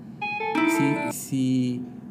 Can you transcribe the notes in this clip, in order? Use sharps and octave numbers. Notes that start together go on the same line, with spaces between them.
G#5
A4
D#4 E4 D6
A4
D4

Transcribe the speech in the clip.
Si, si